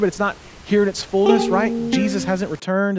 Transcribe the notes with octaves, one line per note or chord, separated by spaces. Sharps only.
A#3 G4 G#4
C4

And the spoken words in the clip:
but it's not here in its fullness, right? Jesus hasn't returned